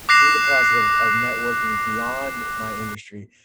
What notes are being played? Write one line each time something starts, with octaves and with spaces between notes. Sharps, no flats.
D6 F#6 A#6 C7 E7 F7